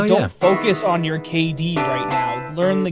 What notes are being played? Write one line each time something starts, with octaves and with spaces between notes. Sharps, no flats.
D#3 E3 G#3 B3
G#2 D4 G4 B4 D5 E5
C4 E4 B4 C5 A5
D3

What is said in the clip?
Oh, don't yeah. focus on your KD right now. Learn the